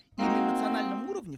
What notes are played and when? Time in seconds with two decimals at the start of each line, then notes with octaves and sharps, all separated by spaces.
0.19 A#3 C4 D#4 F#4